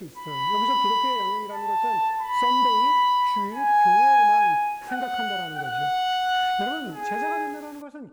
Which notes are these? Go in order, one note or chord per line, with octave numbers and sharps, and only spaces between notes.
B5
A5
B5
G#5
F#5
F#5
G#4